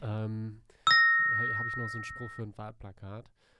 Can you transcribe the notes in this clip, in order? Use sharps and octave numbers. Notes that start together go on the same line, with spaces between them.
E6 A#6